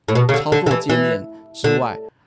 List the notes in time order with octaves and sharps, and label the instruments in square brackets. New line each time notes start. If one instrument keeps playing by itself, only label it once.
[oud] A2
B2
C#3
D3
D3
D3
E3
E3
D3